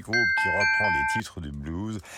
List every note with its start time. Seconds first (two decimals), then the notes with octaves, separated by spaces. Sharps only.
0.13 G6 C7
0.38 A5
0.60 G6 D7
0.84 A5